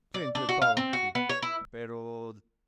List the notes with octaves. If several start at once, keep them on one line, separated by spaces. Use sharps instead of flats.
D5
D4
F#4
F5
C4
F#4
B3
C#5
E4